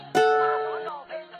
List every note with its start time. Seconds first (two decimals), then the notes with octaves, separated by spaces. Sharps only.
0.15 A4 F#5